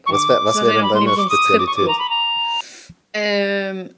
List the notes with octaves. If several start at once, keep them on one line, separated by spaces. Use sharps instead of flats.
C#6
D6
B5
C6
C#6
D6
D#6
D6
C#6
D6
A#5
B5
A#5